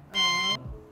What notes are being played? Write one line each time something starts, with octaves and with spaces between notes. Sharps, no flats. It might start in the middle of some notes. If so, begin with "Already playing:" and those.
C6